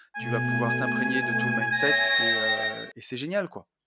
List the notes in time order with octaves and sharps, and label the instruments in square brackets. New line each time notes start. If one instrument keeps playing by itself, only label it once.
[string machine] B2 A3 [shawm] G#5
[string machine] C#5 E5 G5 [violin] A#6